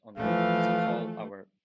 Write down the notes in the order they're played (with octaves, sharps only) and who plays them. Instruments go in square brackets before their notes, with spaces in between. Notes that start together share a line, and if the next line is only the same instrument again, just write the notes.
[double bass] E3 F3 [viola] A3 [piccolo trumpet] F5